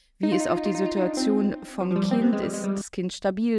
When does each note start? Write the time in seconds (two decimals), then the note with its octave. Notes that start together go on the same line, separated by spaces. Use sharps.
0.23 D#4
0.32 F4
0.40 D#4
0.49 F4
0.57 D#4
0.66 F4
0.75 D#4
0.86 F4
0.97 D#4
1.01 D4
1.17 C4
1.80 F3
1.91 F3
1.96 G3
2.11 C4
2.22 B3
2.33 G#3
2.42 G3
2.54 G#3
2.64 G3